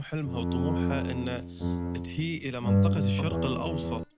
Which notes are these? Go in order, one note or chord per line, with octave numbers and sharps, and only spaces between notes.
F2
F2
G2
G2
E2
E2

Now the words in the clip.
حلمها وطموحها إن تهي إلى منطقة الشرق الأوسط